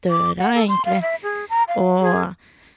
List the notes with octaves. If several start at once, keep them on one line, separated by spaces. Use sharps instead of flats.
D6
F#5
A4
C6
F5
E5
G#4
A#5
F5
G#4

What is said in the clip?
døra, egentlig. Og